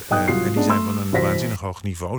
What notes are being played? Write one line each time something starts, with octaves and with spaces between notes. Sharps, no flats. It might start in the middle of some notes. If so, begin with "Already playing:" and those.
B1 D#5 G5 D#6 F#6
C2 F#3 F4 C7
G#3 A3 B3 C#4 D4
A3 C6 E6
C2 E3 F#4 C5 A#6 B6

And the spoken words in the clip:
Uh, en die zijn van een waanzinnig hoog niveau.